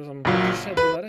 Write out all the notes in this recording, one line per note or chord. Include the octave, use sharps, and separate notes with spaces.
A#1 A#2 F#3
B4